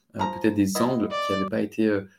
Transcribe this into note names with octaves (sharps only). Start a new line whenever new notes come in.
F3 A#5
B3 E4 D#5
D5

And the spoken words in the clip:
peut-être des angles qui n'avaient pas été